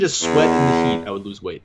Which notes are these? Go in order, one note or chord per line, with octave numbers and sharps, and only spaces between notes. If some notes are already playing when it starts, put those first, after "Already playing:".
E2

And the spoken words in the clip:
just sweat in the heat, I would lose weight.